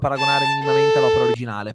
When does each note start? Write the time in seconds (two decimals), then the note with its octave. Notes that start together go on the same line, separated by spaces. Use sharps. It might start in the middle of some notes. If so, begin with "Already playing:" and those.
0.18 A5
0.64 A4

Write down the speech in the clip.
paragonare minimamente all'opera originale,